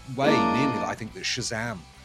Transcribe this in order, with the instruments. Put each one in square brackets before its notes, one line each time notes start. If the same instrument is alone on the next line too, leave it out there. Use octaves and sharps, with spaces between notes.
[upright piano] G#3 C#4 E4 [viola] A#3 [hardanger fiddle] D4 D#5